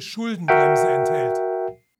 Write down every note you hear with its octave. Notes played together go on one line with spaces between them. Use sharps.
F#4 A#4 E5 F#5 G5